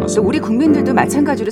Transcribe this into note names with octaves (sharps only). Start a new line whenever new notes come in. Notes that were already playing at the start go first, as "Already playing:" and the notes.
Already playing: G2 F3 A3 D5
G2 F3 A3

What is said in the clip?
같습니다. 우리 국민들도 마찬가지로